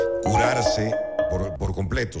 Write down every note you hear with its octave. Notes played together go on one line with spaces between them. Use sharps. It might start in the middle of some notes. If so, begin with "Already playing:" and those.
Already playing: F4 A#4 C#5
F#5
G#5
D#5 F#5
D#5
D#5
D#5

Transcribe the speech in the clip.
curarse por, por completo.